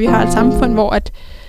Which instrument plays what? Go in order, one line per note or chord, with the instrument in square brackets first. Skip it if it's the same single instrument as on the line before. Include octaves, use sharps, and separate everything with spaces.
[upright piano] B2 [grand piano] F3 F4
[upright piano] G#3